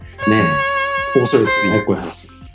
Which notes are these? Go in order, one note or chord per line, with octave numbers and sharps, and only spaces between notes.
C#5
C5